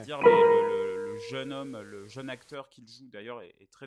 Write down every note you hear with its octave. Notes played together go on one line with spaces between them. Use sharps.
A#4 B5 D#7